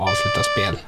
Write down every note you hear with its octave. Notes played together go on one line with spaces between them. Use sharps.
D5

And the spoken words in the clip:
avsluta spel.